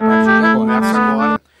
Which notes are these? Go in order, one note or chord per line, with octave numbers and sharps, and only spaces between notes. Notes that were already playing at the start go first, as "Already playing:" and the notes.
Already playing: A3 A4
E4
G4
E4
B3
G3
B3
D4